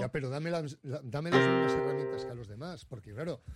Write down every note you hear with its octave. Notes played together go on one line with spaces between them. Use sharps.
C3 C4 G4 A#4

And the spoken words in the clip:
Ya, pero dame las, la- dame las mismas herramientas que a los demás, porque claro,